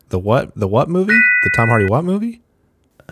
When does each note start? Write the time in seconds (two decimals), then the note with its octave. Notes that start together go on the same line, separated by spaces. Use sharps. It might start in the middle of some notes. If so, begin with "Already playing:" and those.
1.09 F#6 A#6 B6 D#7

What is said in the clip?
The what? The what movie? The Tom Hardy what movie?